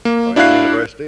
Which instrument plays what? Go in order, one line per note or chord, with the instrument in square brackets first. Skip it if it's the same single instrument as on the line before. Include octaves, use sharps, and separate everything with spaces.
[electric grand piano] A#3
D4 E4 F#4 F5 F#6 C7